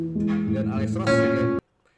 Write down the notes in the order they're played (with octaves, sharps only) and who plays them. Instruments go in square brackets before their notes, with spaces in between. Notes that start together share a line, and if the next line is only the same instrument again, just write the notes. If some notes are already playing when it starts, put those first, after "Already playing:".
Already playing: [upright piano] E3
G#3
A2
A2
[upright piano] A#2 [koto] C#4
[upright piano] A#2